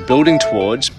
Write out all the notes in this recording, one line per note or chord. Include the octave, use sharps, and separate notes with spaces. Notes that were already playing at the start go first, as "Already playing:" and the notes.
Already playing: A4
A5
E5
A4
G5